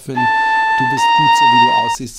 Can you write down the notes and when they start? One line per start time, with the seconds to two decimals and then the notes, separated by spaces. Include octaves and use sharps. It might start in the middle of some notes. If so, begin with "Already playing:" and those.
0.16 A5
0.99 A#5